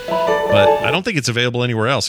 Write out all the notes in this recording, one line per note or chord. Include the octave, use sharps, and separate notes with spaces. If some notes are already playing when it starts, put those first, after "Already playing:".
Already playing: B4
E5 B5
A4 D5
D5 A5
G#5
A4 A5